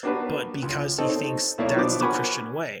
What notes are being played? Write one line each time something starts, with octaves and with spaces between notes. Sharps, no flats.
A#3 B3 D4 F#4 G4 B4
C#2
C4 D#4 A4 C#5
B1 A3 A#3 E4 C#5 D5
B2 F3 B3 D4 D6
A#4 F#5 G#5 B5 C#6 D6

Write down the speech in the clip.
but because he thinks that's the Christian way.